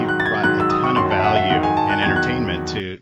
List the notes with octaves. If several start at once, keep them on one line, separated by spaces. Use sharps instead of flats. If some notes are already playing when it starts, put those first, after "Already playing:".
Already playing: G#2 D#3 F#3
F#6
A6
G#6
G#2 D#3 F#3 F#6
E6
D#6
C#6
F#2 D#3 F#3 C6
A5
E5
F#5
E5
G#2 D#3 F#3 F#5
G#5
A5
F#6
E2 D#3 F#3 G#6
F#6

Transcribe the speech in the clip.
you've brought a ton of value and entertainment to